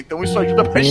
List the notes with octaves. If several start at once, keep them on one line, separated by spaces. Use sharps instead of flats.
F#2 F3 A#4 F#5 G5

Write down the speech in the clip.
Então isso ajuda bastante.